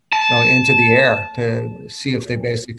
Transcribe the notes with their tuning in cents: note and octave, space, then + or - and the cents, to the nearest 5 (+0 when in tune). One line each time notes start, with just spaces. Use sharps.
A5 -15